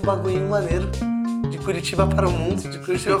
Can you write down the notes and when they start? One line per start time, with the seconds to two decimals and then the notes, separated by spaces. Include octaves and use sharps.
0.03 G#2
0.35 D3
0.70 C2
1.01 A#3
1.44 C#3
1.98 D#2
2.29 A#1
2.50 F#2
2.64 C#3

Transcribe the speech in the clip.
bagulhinho maneiro. De Curitiba para o mundo, de Curitiba